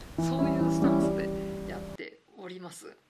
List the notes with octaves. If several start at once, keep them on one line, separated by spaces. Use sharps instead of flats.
E3
G3 C#4 E4
E3
G3 C#4 E4
G3